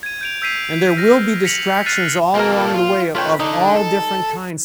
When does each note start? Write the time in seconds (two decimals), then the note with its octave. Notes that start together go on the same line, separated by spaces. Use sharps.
0.03 G#6 D#7
0.21 G6 D7 F7
0.42 E6 G6 B6 C7 D#7 F7
0.97 F6 A#6 B6
1.44 A#6 B6 C#7 F7 F#7
1.86 F6 F#6 A6 C7 D#7 F7
2.35 B2 A#3 A4 A#4
2.57 A#2
2.75 F4
3.15 A3 F4 B4 C#5 G5
3.40 D3 D#4
3.75 A4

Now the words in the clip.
And there will be distractions all along the way of, of all different kinds.